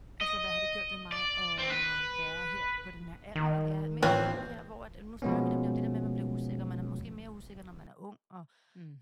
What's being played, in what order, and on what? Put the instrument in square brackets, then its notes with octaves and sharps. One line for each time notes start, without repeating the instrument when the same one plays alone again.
[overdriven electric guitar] D#5
D5
C4
B4
[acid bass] D#3
[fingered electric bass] A2 E3 A#3 [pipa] C4 [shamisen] F4 B4 C#5
[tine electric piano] B2 F3 G#3 A#3 B3 C#4